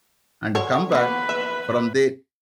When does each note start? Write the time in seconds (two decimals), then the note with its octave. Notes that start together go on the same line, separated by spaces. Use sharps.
0.55 D3 F#4 C#5
0.92 A#3 B3 B4
1.29 E5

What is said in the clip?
and come back from there